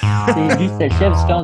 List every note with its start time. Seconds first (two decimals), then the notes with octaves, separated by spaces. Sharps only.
0.03 G#2
0.90 E2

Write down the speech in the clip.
c'est lui, c'était le chef du camp